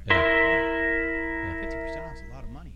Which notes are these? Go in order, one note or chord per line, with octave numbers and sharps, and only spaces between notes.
E4 A#4 E5 C6